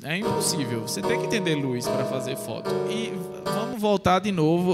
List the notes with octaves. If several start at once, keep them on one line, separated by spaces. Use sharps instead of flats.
A1 G#2 D#3 G3 B3
D#3 F#3 B3
A#1 G#2 E3 G#3
F#2 D3 G3
D3 G3 B3 D4 G4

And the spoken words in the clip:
É impossível. Você tem que entender luz para fazer foto. E vamos voltar de novo.